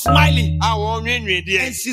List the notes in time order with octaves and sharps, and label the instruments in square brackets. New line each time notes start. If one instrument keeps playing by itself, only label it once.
[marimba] E2 D#3